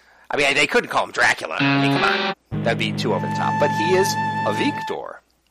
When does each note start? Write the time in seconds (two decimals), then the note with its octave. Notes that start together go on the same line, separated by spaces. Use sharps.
1.60 C#3
1.96 F#3 G4
2.52 A2 D#3 G#3
3.18 A5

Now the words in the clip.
I mean, they couldn't call him Dracula. I mean, come on, that'd be too over the top. But he is a Victor